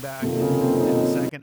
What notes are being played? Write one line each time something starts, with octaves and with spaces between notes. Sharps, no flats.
F#2 C3 D#3 A#3 F4 A4
C#3
C4
D#4